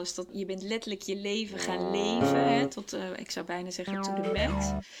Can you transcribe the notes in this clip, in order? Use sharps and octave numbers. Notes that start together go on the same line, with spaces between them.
F2
C#3 F5
G3
A4
D2 D#5
G3